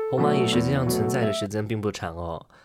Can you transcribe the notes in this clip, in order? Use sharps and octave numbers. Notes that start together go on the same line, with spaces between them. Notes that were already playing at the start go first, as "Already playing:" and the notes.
Already playing: A4
B2 F#3 A3
E2
B2 F#3 A3
E5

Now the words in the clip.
红蚂蚁实际上存在的时间并不长哦，